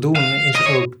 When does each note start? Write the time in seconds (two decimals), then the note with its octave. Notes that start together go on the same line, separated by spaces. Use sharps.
0.16 F5
0.55 D#5
0.66 C#5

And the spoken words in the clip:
doen, is ook